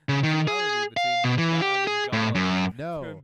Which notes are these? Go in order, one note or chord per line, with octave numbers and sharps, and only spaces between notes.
C#3
D#3
G#4
F5
B2
E3
G4
G#4
A2
F#2